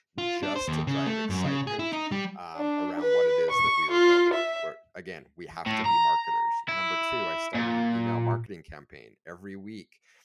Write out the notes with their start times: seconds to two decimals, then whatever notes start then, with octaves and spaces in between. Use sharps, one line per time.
0.18 F4
0.43 D4
0.56 C5
0.68 D#2
0.87 C#3
1.06 A3
1.30 F#2
1.44 C#3
1.67 G#4
1.79 E4
1.93 D#4
2.12 G3
2.56 D4
3.00 B4
3.51 C#6
3.91 F4
4.33 E5
5.66 A2
5.85 A#5
6.68 E4
7.55 A#2